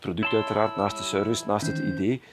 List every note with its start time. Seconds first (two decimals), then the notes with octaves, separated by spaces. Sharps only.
0.23 E4 C#5 A5 C6 E6
1.62 D#3 E3 C#4 C5 G6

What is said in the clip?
product uiteraard, naast de service, naast het idee.